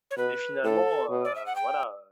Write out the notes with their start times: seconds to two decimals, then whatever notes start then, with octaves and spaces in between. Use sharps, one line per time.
0.11 C#5
0.17 B2 B4
0.64 A2 A4
1.10 B2
1.25 D5
1.35 E5
1.46 F#5
1.56 G5